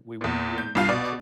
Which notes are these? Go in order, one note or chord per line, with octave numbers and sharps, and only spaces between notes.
E2 A#2
G6
C2 G2 F4 F5
B2 D5